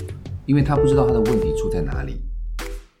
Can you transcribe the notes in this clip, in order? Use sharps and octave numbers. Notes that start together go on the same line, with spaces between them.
A4